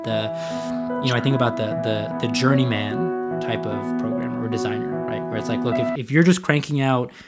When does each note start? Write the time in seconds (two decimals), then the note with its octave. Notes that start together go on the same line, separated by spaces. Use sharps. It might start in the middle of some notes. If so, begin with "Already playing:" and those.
Already playing: E4
0.10 E3
0.50 B3
0.90 B4
1.30 E4
1.71 E3
2.11 B3
2.51 C#5
2.91 F#4
3.31 E3
3.71 B3
4.11 C#5
4.52 F#4
4.92 E3
5.32 B3
5.72 E5